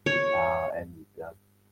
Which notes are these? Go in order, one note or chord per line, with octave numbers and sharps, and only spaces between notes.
C#5